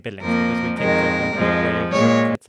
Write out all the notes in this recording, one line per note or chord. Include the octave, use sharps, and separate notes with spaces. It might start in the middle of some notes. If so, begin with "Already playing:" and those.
F2 F3 A#3 A#4
F2 D#3 G#3 A#4
F2 F3 G#3
A#2 G#3 C#5